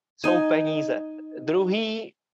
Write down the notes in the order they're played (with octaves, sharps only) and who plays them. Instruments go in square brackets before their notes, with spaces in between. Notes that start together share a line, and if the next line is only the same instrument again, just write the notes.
[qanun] D#4 G#5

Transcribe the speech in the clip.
jsou peníze, druhý